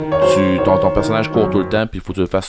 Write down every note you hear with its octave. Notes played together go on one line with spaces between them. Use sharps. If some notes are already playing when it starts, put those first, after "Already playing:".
Already playing: D#3
C#5
F#3 C5
D#3 C#5
D#3
F#2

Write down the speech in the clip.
tu, ton, ton personnage court tout le temps, puis il faut que tu le fasses